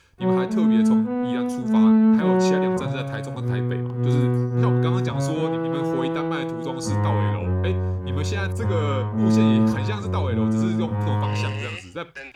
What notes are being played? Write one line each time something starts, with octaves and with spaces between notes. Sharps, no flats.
F#3
A3
B3
A3
F#3
C#3
B2
B2
B2
C#3
E3
G#2
F#2
F#2
G#2
A2
G#2
F#2
A2
G#2